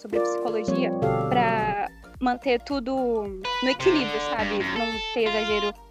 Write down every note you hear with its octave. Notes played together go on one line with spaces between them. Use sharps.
F4 A#4 D5
F3 G3 C4 C#5
B2 D3 G4 A4 F5
F#3
B4
C3
D3
G2
F#2
A4
F4